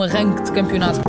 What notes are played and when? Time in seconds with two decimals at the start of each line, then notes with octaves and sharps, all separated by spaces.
0.10 G2 E3 A#3 C5
0.22 G#4
0.36 G4
0.48 G2 E3 A#3
0.85 C3 F3 G#3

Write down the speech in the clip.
arranque de campeonato que